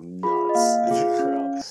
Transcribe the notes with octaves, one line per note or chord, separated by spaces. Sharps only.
F4 G#4 B5
D#5
A#3 F5
F4 G#4
C#4